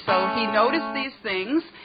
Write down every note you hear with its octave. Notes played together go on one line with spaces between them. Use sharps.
A3 C#4